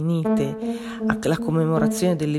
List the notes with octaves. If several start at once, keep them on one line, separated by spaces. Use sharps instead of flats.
A3
A#3
A3
A#3
A3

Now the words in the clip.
Unite alla commemorazione delle